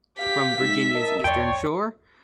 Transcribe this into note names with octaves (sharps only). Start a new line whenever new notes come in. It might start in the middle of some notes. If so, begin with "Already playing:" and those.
G4 F5 B6
G#3 D#4 E5
A#4 D#5 A5
E2 C#5 D5 G5 A5 C6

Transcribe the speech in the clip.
from Virginia's Eastern Shore